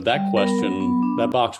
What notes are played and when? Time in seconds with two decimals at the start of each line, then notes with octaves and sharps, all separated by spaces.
0.14 G3
0.37 B3 A#4
0.59 F#3
0.81 B3
1.03 D4